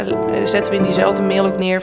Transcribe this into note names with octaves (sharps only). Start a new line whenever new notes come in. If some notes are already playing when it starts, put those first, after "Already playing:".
A2 F#3 A3 E4
E4
C5
E5
D5
C5
D3 G3 D5
E5
C5
C5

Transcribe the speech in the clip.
eh, zetten we in diezelfde mail ook neer